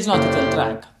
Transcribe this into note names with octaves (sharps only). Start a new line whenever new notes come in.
F#1 A2 A#3 G4 C5 D5